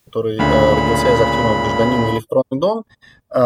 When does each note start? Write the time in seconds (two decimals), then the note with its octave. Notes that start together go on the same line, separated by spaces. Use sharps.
0.39 D2 A#2 C#3 B5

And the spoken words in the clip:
который родился из «Активного гражданина» «Электронный дом»,